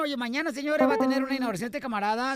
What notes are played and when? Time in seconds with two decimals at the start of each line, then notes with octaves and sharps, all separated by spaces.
0.81 C4
0.90 A4
1.00 C4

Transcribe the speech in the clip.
Oye, mañana, señores, va a tener una inauguración este camarada.